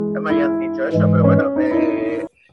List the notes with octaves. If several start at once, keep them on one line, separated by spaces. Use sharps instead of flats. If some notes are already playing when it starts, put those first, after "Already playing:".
Already playing: E3 G#3
E4
G#2 E3 G#3
C#4
D#4
E4
D#4
E4